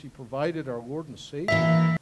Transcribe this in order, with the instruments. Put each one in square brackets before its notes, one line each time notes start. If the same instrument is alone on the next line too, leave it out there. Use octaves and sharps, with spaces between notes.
[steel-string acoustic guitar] E3 A#3 E4 [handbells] E5